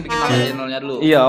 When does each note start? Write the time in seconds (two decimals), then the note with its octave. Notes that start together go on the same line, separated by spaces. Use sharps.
0.09 A#3
0.23 B3
0.28 B2 C4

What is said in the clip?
bikin nama channelnya dulu. Iya,